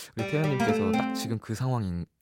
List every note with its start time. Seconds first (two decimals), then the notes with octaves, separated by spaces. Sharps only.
0.19 G3
0.44 G3
0.60 A#3
0.69 A3
0.93 C4